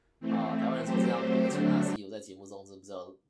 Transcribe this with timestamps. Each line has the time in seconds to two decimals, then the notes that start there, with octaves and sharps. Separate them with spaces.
0.20 E3 A3 C4
0.84 F#3 A3 C4 G4 C5
1.48 D3 F#3 A3 D4